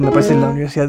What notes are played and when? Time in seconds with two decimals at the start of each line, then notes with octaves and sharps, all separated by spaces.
0.03 G#4
0.12 E4
0.20 G#3
0.29 A#3